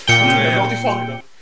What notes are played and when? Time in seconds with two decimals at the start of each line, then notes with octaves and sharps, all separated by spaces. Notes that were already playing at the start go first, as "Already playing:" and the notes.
0.08 A#2 G5 C#7 G7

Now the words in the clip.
Wir Ja. haben noch die Fahrräder.